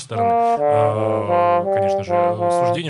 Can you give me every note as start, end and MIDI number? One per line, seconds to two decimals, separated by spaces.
0.16 0.53 58
0.58 0.87 50
0.95 1.20 45
1.28 1.58 53
1.64 1.98 55
2.09 2.30 53
2.39 2.72 53